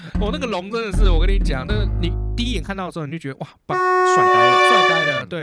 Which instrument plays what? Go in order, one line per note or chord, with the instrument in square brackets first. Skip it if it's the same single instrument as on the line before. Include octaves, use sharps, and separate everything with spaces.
[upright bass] F3
E1
E2
G#1
[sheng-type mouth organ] F#4
[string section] D5